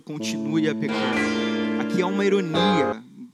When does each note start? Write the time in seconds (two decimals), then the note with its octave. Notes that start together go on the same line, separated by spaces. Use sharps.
0.20 A2
0.89 G#2 G#3 A#3
1.12 D4 F4 B6 D7
2.54 G2 G#4 C5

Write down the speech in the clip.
continue a pecar. Aqui há uma ironia